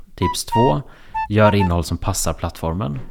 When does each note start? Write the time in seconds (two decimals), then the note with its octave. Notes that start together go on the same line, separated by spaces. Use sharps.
0.22 B5
0.52 A#5
1.14 A5
1.44 A#5
1.60 A5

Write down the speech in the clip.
Tips 2. Gör innehåll som passar plattformen.